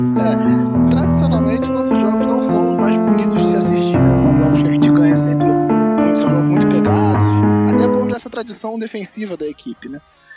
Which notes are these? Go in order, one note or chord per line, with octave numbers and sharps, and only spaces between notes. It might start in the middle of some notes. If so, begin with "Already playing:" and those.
Already playing: B2
A3
B2
E2
E2
C4
C4
A3
C4
F3
A3
G#3
F3
F3
C2
D3
D3
D3
D3
F4
A3
D4
D3
G#3
G#2
G#2
G#3
B3